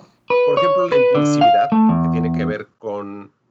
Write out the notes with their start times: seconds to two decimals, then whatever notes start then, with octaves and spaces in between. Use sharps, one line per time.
0.30 B4
0.57 C#5
0.92 B4
1.15 D3
1.41 F5
1.72 A3
1.89 E2